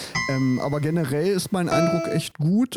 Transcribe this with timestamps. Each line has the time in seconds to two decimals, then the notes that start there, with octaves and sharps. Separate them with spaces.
0.15 B5 C6
1.72 E4